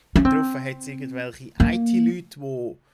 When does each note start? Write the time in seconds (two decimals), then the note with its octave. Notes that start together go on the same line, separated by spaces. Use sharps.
0.16 C#4
0.25 C4
1.60 A#3